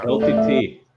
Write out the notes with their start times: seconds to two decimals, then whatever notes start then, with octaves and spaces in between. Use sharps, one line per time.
0.09 A3
0.23 D5
0.30 A3
0.37 E5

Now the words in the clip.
healthy tea.